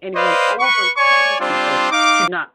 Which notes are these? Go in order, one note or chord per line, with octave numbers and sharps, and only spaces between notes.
B4 C5 D5 D#5 F5
B4 C#6
C#5 D5 G#5 C#6
G3 C4 D4 F4 C5
D#4 F5 D6